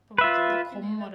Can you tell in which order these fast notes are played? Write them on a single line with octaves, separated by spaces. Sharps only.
B4 E5 F4